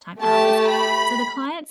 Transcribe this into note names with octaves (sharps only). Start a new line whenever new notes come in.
A3 G4 A5
B5